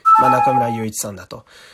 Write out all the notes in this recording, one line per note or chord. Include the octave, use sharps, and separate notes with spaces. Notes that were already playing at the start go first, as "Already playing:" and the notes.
E6
A5
G#5